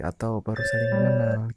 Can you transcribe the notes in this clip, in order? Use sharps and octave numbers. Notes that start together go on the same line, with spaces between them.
C5 C#5 A6
G3